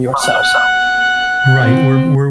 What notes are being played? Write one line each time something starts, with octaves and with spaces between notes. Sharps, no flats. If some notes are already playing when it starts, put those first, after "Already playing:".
F#5
C4